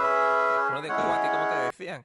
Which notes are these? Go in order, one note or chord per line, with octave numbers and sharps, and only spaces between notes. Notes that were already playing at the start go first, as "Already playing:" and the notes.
Already playing: C#4 G#4 B4 E5
G#3 C#4 E4 G#4 C#5 F#5